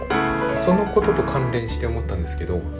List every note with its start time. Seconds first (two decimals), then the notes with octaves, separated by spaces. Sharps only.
0.10 C#3 A3 E4 F#5
0.41 B4
0.49 C#5
0.56 E5
0.71 A5
0.86 F#5
1.02 E2 C#3 E3 A3 E4